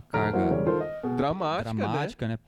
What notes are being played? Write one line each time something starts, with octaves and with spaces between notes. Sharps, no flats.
F1 D2 A4 A#5 F6 D7
E3 F#3 A#3 E4 F#4 C5
E1 C#3 G3 C#5
D#3 F4 A4 C5
D#5
B2 G#4